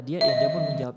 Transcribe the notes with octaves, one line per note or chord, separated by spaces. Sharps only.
E5
F#2 D#3 F#3 C4 D#5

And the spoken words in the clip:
dia yang dia pun menjawab